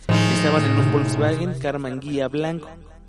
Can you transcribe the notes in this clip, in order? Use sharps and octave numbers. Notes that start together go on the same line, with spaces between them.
A2 D#3 F3 G#3 D#4
C3